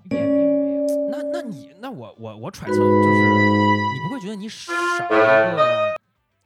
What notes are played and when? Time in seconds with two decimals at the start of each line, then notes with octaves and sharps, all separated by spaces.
0.11 C#4 D5
2.67 G#2 F#4 B4 B5
4.69 F4
5.11 A2
5.57 D#5